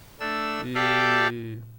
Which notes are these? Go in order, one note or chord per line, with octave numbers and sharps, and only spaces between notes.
A3 D4 E6
G4 A4 D5 E5 F5 G5